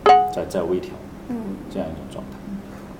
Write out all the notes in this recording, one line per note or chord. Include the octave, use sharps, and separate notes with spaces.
G#4 F#5